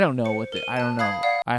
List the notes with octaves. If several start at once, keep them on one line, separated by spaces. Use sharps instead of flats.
C5 C#7
A#4 D#7
A5 F#6
F5 B5 D#6 G#6
D5 F5 F#5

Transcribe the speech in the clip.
don't know what the I don't know. I